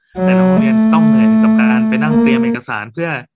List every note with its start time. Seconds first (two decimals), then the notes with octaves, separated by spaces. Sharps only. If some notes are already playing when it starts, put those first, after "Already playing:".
0.18 F#3
0.56 A3
2.07 A#3